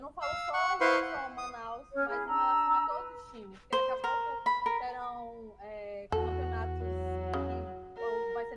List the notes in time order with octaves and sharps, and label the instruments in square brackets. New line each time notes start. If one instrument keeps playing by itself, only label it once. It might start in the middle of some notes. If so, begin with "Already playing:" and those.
[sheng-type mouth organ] F5 E6
F#5 C#6
E4 B4 C5 F5 C6 C#6
F#5
D#6
[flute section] C#4 C#5 F6
E4 G#4
D4 A#5 E6
B4
[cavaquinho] C5
A#4
B5
A#4
[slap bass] E2 [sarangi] F#4 [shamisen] A4
[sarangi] F#3
[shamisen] C#3
[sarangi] A#4